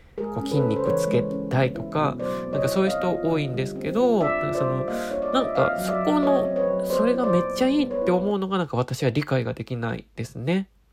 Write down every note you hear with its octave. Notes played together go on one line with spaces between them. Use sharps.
G#3 G#4 A#4
C#4
A4 B4
C#3
C5
E3 B4 C#5
G#3
C#4
B3
E4
B2
F#3 C5 D5
B3
C#5 D#5
E4
C4 D#5 F5
F4
D3
G3
C4
F4
D4 D5 E5
F4
C5 D5
G3
A#3 D#5 F5
D4 C#5
D5
F4 D#5
E5
C4 D#5 F5
F#3
D5 E5
F#3
A3 C#5 D#5
C4
B4 C#5
F#3
B3 C5 D5
E4
C5 D5
A#2
G3
B3
B4 C#5
E4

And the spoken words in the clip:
こう筋肉つけたいとか、なんかそういう人多いんですけど、なんかその、なんかそこの、それがめっちゃいいって思うのがなんか私は理解ができないですね。